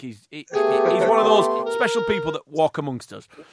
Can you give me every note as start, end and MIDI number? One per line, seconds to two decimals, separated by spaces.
0.53 1.76 57
0.53 1.76 59
0.53 1.76 67
0.53 0.93 68
1.17 1.62 84
1.65 2.32 70